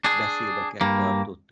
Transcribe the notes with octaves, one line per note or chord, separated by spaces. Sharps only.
D4 G#4
G2 A#3